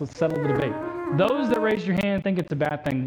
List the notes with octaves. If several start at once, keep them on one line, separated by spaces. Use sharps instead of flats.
B4
B4
G#4
C#4
D#4
F4
F4
C#4
C#4
D#4
D#4